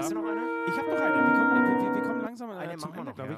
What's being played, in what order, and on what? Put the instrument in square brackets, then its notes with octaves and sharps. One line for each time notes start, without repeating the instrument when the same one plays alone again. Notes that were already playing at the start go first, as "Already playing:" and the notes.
Already playing: [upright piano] E4
[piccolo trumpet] A#4
[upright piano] D#4
C#4
B3
B3